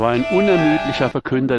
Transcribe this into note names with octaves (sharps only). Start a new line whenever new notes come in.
D4 E5
G4 G#5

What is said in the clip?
war ein unermüdlicher Verkünder